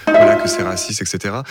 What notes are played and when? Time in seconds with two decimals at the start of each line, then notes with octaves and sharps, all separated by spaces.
0.07 D#4
0.14 E5
0.21 F4